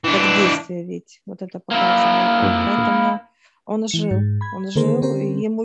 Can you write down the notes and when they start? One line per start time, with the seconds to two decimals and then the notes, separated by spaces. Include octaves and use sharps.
0.04 E3 D4
1.71 A#3 E4
3.91 E3 C#7
4.11 G#2
4.41 B5 G#6
4.75 D3 D#3 A#3 G#4 A#4 C5
5.02 D3 C4 C#4 G4 A#4 C5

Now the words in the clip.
как действия ведь, вот это показывает он. Поэтому он жил, он жил, и ему,